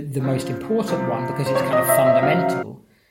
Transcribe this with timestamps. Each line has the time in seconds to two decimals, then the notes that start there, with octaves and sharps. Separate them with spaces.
0.20 C#3 F3
0.88 C3 F3
1.46 C5
1.55 C3 C#5
1.59 F3
1.73 D#5
1.89 E5
2.06 E5
2.18 E5
2.22 C#3 F#3 F5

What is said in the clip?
the most important one because it's kind of fundamental,